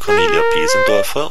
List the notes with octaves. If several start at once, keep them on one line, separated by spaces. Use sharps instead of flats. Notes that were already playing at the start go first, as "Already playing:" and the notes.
G#4
A#4
G#4
A#4
C5
D5